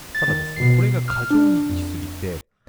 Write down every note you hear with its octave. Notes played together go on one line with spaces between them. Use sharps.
A6
D#3
B2 C7
F6
D4
F2